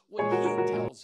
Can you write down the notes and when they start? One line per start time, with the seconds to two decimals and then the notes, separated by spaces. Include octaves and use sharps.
0.18 A#2 G#3 G#4 C#5
0.31 F#4 A#4
0.44 F#4 A#4
0.58 F#4 A#4
0.72 A#2 G#3